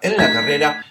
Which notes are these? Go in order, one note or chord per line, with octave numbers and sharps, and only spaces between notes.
A3 D#4 G#6 B6